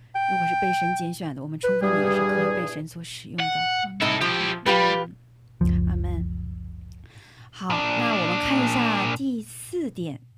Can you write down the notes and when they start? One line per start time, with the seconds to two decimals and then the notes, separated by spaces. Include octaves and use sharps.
0.15 G5
1.64 B4
1.82 E2 G2 G3 G#4
3.40 F#5
4.02 C3 D#4 E4 A4
4.21 F3 E4 G4
4.66 G3 F4 G4 B4
5.61 F#1 C#2 F3
7.70 A#2 D4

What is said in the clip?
如果是被神拣选的，我们充分的也是可以被神所使用的。阿门。嗯，阿门。好，那我们看一下第四点，